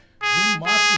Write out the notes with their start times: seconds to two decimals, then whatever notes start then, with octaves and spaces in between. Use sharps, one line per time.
0.22 G#4
0.66 G#4